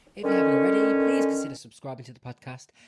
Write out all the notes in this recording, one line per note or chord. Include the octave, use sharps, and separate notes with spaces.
D3 D#3 C#4